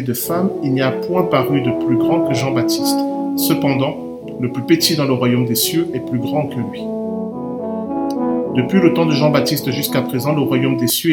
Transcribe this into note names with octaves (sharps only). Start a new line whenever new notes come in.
E2 B2 F#3 A4
A2 E3 F#4
A2 F#3 A4
E2 E3 A4
F#2 E3 F#4
E2 E3 E4
E2 C#3 F#3
F#2 C#3 E3
A2 E3 E4
A2 E3 C#4
A2 F#3 C#4
F#2 E3
E2 E3
E2 E3 B3
E2 C#3 E3 A3
A2 F#3 C#4
E2 B2 F#3 B3
A2 F#3 B4
A2 E3 A4
E2 C#3 F#3 F#4
E2 C#3 F#3 E4
F#2 F#3 C#4
F#2 C#3 E3 B3
E2 E3 A3
F#2 F#3
E2 C#3 F#3 B3
F#2 F#3 A3
E2 E3 C#4
A2 E3 B3
E2 C#3 F#3 A3
F#2 E3 B3
A2 E3
E2 E3
F#2 C#3 E3 A3
A2 E3 B3
F#2 F#3 C#4
A2 F#3 E4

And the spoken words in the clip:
de femmes, il n'y a point paru de plus grand que Jean-Baptiste. Cependant, le plus petit dans le royaume des cieux est plus grand que lui. Depuis le temps de Jean-Baptiste jusqu'à présent, le royaume des cieux